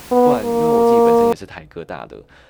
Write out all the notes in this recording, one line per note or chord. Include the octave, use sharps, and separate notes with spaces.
B3
A#3